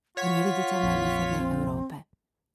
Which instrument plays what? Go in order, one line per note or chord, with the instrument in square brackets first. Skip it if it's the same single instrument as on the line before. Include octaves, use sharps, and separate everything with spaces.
[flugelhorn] F4 [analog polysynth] C#5 B6 [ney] F#5
[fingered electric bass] A#1 F2
[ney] C4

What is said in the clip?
v neviditeľnej východnej Európe.